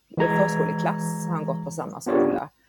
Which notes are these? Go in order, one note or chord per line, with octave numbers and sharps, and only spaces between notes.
E3 G#3 A#5 G#6
B3 D4 F4 G4 C#5 D5